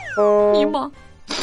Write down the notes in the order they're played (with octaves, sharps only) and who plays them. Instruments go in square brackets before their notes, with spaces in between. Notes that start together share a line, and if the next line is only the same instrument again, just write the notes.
[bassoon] G#3